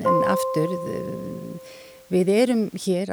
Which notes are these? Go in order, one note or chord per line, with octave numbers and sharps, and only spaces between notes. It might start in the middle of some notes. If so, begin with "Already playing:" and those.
C5 C6